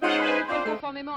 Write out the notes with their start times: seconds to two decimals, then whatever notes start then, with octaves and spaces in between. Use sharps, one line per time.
0.02 G#3 C#4 D#4 F4 C5 F#5
0.19 B4 C5 G#5
0.48 C4 D4 F4 C5
0.64 G#3 A3